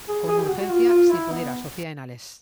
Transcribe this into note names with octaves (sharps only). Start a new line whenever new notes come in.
G#4
G#4
G4
F#4
F#4
F4
F4
E4
B3